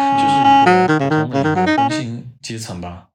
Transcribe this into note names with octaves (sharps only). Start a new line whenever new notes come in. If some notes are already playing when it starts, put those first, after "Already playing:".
Already playing: C#4
C#4
F#3
D#3
C#3
D#3
C#3
D#3
F#3
D#4
C#4
D#4